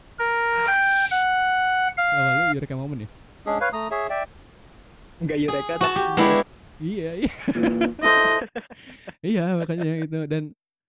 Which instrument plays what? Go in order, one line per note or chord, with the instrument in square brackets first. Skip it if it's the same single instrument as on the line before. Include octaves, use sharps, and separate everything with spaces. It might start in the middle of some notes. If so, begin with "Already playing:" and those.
[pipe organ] A#4
G5
F#5
F5
[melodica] G#3 C#4 D4 G#4
B4 C#5 F5
A3 A#5 D#6
G#4 C#5 E5
D5 E5 G5
[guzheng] G#4
F#4 A5
G4
G#3 B3 D4 E4 G4
[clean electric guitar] A#2 E3
[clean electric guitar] E4 A4 C5 [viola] D#5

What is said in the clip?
Ah, apa lu Eureka Moment ya nggak Eureka tapi amazed. Iya, iya. iya, makanya itu dan